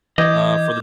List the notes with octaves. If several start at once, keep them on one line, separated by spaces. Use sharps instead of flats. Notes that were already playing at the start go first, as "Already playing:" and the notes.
E3 D#5 D6 G6 G#6